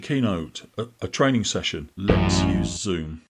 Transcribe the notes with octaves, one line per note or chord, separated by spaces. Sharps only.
A1 F#2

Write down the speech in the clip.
keynote, a, a, training session. Let's use Zoom.